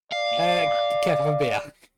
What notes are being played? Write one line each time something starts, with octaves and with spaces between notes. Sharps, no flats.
D5 F5